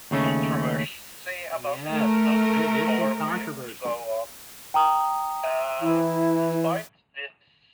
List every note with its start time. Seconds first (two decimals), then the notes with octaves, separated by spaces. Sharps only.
0.11 D#2 C#3 A3 C#4
1.92 A3 A#4
4.74 G5 A#5 D#6
5.82 E3 E4